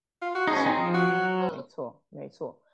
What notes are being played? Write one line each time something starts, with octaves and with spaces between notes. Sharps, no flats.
F4
F#4
D#4 G#4
C#4
C4 D#4
F3
F#4
F#3